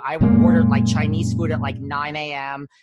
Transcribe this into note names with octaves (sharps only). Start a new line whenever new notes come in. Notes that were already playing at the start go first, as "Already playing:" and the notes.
F#2 A#2 G#3 A#3